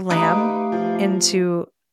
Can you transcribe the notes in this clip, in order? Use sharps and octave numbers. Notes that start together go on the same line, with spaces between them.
A3 D#4 G4 B4 F5 D7
F3